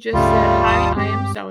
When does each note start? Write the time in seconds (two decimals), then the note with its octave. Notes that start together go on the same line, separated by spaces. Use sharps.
0.13 C#2 G2 C#3 G3 A3 F4
0.66 G#1 D#2 A5 D#6
0.96 G2 G#3 C4 G4